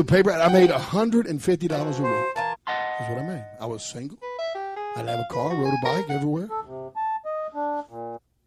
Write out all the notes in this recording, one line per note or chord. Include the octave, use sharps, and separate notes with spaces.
F3 F#5 G5
E3 F3 F#4
C5
E3 F4 A#4 A5
D#5 F#5 A5 C6
B4
E5
G4
G#4
F5
B4
F#4
G#5
A#4
F#5
A4
C3
A5
D#5
D4
A#2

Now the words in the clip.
a paper out. I made $150 a week. That's what I made. I was single. I didn't have a car, rode a bike everywhere.